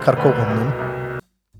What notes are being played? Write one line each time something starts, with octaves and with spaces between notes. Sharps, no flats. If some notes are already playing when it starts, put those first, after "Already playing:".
Already playing: E1 D2 D3 C5
E1 D2 D3 B4
C2 B2 A#4
C2 B2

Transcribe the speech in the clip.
karkołomnym.